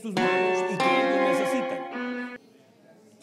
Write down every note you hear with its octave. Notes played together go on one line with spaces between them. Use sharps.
F#3 G3 A5
C4 C#4 F4
B3